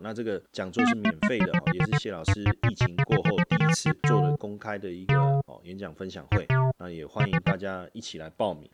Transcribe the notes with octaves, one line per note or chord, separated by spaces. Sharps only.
B3
A#3
A3
G#3
F#3
F3
E3
D#3
D3
G2
G#2
A#2
B2
C#3
D3
E3
F3
E3
D#3
E3
D#3
D3
C#3
G#2
C3
C#3
E3
E3